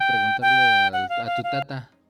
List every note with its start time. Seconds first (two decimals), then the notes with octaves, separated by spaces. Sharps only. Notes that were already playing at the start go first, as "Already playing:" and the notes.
Already playing: G5
0.42 G5
0.93 F#5
1.09 F5
1.26 F5
1.44 F5